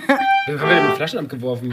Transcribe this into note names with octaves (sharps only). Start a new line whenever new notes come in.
G5
G#3 A3 F#4 G4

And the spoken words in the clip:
Wem haben wir denn mit Flaschen abgeworfen?